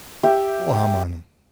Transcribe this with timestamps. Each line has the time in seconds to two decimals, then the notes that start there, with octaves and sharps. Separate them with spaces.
0.23 G4 E5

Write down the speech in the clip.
Porra, mano.